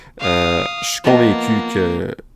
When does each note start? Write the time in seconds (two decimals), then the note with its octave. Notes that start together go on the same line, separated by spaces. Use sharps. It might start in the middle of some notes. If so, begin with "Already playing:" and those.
0.20 F5 D#6
1.04 F3 A#3 B3 D#5